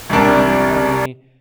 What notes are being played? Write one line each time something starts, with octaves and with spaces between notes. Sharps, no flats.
C2 C3 G3 D4 A#4